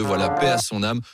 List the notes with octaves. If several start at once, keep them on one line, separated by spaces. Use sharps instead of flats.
C#3 F5
D3
F3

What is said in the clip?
Voilà, paix à son âme.